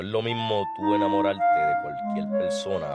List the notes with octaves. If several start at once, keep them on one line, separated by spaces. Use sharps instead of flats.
A5
D#4
F5
G#3
C#5